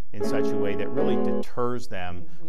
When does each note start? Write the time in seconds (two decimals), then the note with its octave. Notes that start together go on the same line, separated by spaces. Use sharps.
0.20 A3 C#4 G#4
0.97 G#3 B3 F#4 C#5